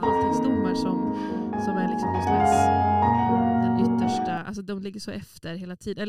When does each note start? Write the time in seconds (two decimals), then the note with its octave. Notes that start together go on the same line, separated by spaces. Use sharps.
0.03 F2 A#5
0.28 D#3 A#3
0.53 F2
0.78 D#3 A#3
1.03 G#2
1.28 F#3 A#3
1.52 G#2 G#5
1.77 F#3 A#3
2.03 F#2 A#5
2.15 G#5
2.27 C#3 G#3 F#5
2.40 F5
2.52 F#2 G#5
2.77 C#3 G#3
3.02 A#2 A#5
3.19 F#5
3.27 F#3 A#3
3.35 F5
3.52 A#2
3.77 F#3 A#3
4.02 G#2 F#5